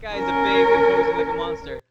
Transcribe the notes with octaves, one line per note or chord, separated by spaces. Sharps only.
C#4 A#4